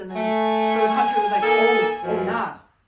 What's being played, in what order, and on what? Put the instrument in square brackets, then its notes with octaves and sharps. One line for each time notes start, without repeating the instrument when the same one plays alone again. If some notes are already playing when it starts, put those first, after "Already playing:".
[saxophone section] A3 [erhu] G#5
[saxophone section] A#3 D#4 A4
F#2 B2 F3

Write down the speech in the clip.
And then, so the country was like, oh, oh, nah,